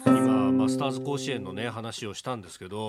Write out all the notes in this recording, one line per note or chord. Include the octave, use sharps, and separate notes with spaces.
C3 C4